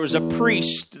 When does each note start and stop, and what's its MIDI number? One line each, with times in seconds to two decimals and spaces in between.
0.09 0.76 40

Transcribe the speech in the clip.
was a priest